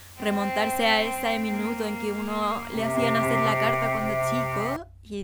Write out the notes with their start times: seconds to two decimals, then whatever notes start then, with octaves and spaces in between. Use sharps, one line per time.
0.21 C4
1.48 A#3
2.76 C3
4.04 C3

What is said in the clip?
remontarse a ese minuto en que uno le hacían hacer la carta cuando chico y